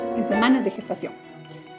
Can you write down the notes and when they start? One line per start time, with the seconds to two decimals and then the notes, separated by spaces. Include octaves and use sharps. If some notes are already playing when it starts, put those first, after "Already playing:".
Already playing: A#3 B3 C#4 F4
0.11 F#4
0.30 G4 A#4 D5 F#5 A5